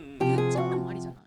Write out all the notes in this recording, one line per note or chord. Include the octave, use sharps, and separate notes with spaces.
C3 F3 G4
G#4
F#4